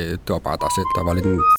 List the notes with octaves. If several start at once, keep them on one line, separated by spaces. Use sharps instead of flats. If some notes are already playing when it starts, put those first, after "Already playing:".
B5
C6
C5
A#4
D#6